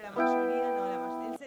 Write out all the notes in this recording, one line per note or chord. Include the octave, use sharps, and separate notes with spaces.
B3 E4 G5